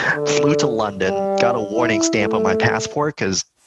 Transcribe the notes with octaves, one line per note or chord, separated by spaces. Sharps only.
D3
G3
E4
A3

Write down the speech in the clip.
Flew to London, got a warning stamp on my passport because